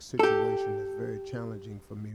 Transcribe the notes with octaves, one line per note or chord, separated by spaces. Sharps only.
G4 A4